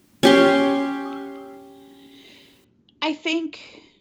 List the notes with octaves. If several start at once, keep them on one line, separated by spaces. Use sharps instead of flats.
C#4 G4 C6